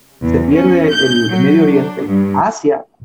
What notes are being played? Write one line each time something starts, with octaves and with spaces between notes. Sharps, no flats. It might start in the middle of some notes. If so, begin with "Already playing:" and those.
E2
C#4
G6
F#3
D4
G2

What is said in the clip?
se pierde el Medio Oriente, Asia,